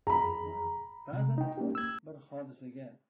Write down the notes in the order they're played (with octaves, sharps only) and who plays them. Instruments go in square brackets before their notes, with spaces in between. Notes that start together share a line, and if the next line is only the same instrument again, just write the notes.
[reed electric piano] F2 G#4 [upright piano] A#5 B5
[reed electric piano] C3
D#4 G5
A#3 C#4 G4
E6 G#6